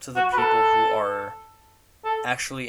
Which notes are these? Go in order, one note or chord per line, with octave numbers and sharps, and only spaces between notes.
F#4
B4
A4
A4